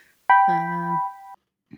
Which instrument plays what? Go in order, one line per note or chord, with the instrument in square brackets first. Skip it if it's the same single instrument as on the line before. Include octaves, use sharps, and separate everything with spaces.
[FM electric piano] G5 B5